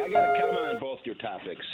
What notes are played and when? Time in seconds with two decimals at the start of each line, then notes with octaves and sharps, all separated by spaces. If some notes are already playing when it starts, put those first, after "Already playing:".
Already playing: G#4
0.15 F5
0.43 A#4